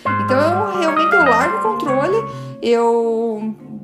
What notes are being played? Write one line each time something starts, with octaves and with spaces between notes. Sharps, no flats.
G#2 C5
G3
G3
G3
C#5
G3 D#5
F5
F2
D#5
G3 C5
A#3
C#2 C#5
C#2
C3